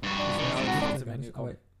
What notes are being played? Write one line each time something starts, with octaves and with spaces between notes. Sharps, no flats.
G2 F#4
D4
D#3 C#4
G#2 C3
F#4
D4